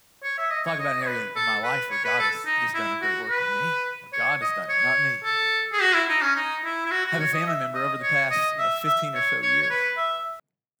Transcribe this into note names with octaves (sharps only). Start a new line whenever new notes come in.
C#5
E5
D#5
C#5
D#5
C#5
B4
A4
B4
C#5
B4
A4
D#4
E4
F#4
B4
C#5
D#5
C#5
A4
G#4
F#4
E4
D#4
C#4
D#4
E4
E4
F#4
F#4
C#5
D#5
E5
D#5
C#5
D#5
E5
E5
C#5
C#5
C#5
B4
E5